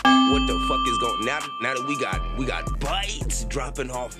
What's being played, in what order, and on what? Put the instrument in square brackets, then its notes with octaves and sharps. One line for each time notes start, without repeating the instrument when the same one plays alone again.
[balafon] C4 [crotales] D6 G7